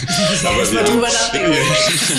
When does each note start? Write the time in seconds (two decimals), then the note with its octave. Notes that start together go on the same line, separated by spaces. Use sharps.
0.08 F5
0.19 D#5
0.28 C#5
0.44 C5
0.59 C#5
0.69 C#5
0.80 G#4
0.89 A#4
1.00 A#4
1.09 C#5
1.19 F5
1.30 F5
1.41 D#5
1.50 A#4
1.61 C5
1.70 D#5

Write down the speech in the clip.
aber Erst mal drüber nachdenken. Ja.